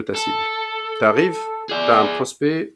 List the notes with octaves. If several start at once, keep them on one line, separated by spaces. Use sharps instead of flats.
A4
G#4 D5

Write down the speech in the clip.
ta cible. Tu arrives, tu as un prospect